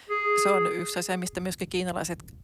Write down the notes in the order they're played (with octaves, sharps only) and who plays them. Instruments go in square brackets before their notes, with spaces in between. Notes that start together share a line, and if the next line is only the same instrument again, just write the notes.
[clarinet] G#4